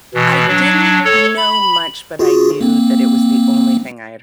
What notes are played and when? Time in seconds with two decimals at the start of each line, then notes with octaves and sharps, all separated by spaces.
0.14 B2 E3
0.48 F#3 D4
1.05 A4 C#5
1.37 B5
2.19 F4 F#4 G#4
2.61 A#3 C4